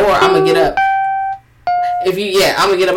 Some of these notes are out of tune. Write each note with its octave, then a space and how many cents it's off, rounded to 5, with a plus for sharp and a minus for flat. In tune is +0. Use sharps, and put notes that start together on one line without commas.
G4 -45
G5 -15
F5 +30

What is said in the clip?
door, I'm gonna get up. If you, yeah, I'm gonna get up.